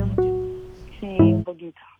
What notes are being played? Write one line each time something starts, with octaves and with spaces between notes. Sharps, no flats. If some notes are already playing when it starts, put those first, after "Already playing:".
Already playing: B1 A2 F#3
F#4
G#2 E3 G#3 E4